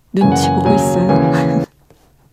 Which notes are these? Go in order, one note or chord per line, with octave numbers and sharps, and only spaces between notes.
F#1 F#2 C#3 E3 G#5
F#5
G#5
D#2 C#3 F#3 G#5
D#2 C#3 E3 G#5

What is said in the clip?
눈치 보고 있어요.